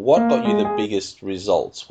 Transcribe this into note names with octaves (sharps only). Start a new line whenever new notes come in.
A#3
G#3
G#4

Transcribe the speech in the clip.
What got you the biggest results?